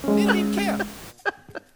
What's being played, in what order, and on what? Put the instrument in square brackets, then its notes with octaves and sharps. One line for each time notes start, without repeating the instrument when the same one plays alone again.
[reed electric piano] G#3 C#4